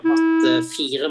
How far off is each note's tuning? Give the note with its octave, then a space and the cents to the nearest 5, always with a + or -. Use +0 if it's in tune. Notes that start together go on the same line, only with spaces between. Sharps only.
E4 -25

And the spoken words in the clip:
vi hatt fire